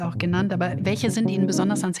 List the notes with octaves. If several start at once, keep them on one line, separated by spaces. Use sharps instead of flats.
B2
G#2
F#2
B2 D#3
B2
G#2 C#3
C#3 F#3
C#3 F#3
G#3 C#4
B3 D#4